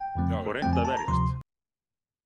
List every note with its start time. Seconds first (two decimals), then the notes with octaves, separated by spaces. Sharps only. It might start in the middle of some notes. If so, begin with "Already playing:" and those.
Already playing: G5
0.15 F2 C#3 F3 A3 C4
0.62 F2 C#3 F3 A3 C4 G5
0.73 G#5
0.85 A5
0.97 A#5
1.08 D2 C3 F3 C6